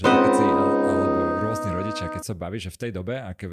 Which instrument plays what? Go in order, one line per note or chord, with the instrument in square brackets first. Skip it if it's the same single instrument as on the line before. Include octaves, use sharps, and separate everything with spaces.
[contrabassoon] C#2 [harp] B3 C4 B4 [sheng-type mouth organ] D#4 [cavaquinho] C5 D#5 F#5